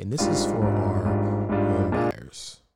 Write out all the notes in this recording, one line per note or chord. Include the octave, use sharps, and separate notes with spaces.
G#1 G#2 G3 D4 F4
G#1 G#2 G3 D4 F4
G#1 G#2 G3 D4 F4
G#1 G#2 G3 D4 F4
A#2 G#3 D4 F4